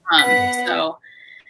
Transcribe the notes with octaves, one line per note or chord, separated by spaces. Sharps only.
B3 F#5 B6